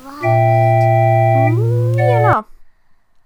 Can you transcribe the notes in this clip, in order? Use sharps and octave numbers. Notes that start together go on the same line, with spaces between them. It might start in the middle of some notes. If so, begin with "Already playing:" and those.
A#2 E5 G5
D5 F#5